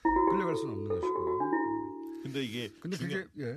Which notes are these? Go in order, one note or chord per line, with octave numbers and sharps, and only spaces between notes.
E4
F#4
G4
A4
A4
F#4
G4
F#4
D4
E4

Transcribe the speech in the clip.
끌려갈 수는 없는 것이고. 예. 근데 이게 근데 중요, 그게, 예.